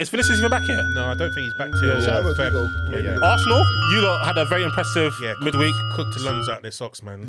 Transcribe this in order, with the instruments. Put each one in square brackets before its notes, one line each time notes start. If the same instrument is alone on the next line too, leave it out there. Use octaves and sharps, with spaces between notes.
[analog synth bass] F2 [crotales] F#6
[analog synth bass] F#2 [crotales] F6
[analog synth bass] F2
E2
F2
E2
F2
[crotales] F6
[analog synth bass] F#2 [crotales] E6
[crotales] D#6
[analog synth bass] G2
[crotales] D#6
[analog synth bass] A2
[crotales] D6
D6
[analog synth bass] A2 [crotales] D#6
[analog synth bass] A#2 [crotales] E6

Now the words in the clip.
Is Vinicius even back here? No, I don't think he's back till Yeah, Shout out to Feb. Rodrigo. Rodrigo. Arsenal, you lot had a very impressive Yeah, midweek. cooked to Lens out their socks, man.